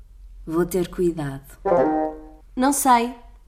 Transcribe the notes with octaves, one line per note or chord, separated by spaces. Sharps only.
G3
F3
C3
D#3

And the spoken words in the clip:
Vou ter cuidado. Não sei.